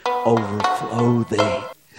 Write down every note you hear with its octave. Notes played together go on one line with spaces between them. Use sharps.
B3
G#3
A3 F#4
A3
C5 E5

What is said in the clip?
overflow thee.